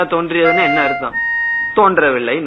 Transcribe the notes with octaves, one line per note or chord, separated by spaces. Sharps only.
F5
A#5